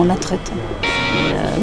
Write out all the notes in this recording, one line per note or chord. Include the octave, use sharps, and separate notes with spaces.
C#4 A#4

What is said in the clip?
on la traite. Et euh,